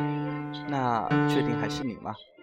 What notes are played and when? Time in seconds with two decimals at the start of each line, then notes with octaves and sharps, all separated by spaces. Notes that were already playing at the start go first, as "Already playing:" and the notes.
Already playing: D3
1.11 D3